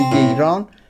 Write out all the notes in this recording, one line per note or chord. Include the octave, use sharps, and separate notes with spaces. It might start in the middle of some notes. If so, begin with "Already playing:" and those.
Already playing: C4
A2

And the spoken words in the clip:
ایران